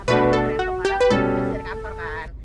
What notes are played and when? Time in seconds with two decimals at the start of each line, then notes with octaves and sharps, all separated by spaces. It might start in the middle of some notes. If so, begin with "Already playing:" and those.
0.08 B2 A3 D4 F#4 B4
0.33 A4
0.59 F#4
0.85 G4
1.00 B4
1.10 B2 G3 C#4 A4